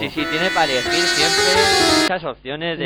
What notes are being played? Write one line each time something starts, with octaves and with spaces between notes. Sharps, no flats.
B3 D4 E4 F#4 B4
G#3 C4 D#4 F4 F#4 B4
G4
G#4
A#3 D4 F4 G#4 A4
G4
F#4
E4
D#4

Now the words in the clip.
Sí, sí, tiene para elegir siempre muchas opciones de...